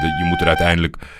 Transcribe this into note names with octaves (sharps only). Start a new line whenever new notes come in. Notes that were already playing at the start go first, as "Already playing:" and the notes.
Already playing: G5
G5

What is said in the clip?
De- Je moet er uiteindelijk